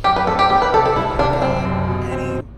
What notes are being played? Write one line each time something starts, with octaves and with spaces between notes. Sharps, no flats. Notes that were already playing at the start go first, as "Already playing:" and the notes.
F#2 G4
B4
C4 A4
G4
G3 G4
B4
C3 A4
A4
C2 E4
C3 D4
F#2 C4
F#1
B2
C4